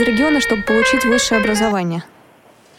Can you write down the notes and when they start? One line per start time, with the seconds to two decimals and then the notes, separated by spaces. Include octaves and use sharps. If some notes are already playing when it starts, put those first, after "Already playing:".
Already playing: A#4
0.67 C#5
0.82 C5
0.96 C5
1.11 C#5
1.33 C5
1.44 A#4
1.55 G#4